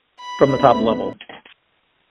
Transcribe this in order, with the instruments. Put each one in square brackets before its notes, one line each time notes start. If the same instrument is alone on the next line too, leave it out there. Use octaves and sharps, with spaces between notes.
[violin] B5
[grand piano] D4
C4
B3
A3 C4
B3 D4